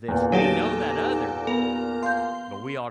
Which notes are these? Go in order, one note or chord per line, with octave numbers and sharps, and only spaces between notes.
E2 A#2
F#3 D#4 G4 A4
B3 A#4
F5 C6 G6